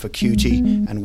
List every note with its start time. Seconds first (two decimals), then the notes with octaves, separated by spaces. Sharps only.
0.22 G#3
0.36 B1
0.51 B3
0.65 G#3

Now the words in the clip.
for Cutie and